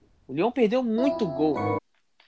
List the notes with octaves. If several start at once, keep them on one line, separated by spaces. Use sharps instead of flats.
F2 E4
G#2 D#3 D4 B4 C#6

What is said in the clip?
o Lyon perdeu muito gol.